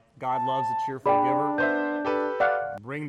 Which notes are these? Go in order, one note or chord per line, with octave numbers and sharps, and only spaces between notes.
A5
D4 G#4 D5 G5 B5
B3 C5 E5 G6
G4 A4 B4
D5 F5 F#5